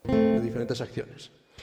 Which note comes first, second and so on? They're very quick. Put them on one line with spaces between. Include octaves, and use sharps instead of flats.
A#2 C4 A3